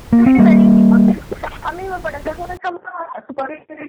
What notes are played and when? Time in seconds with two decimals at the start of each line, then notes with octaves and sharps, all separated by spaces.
0.13 A#3
0.26 C4
0.39 G3 A#3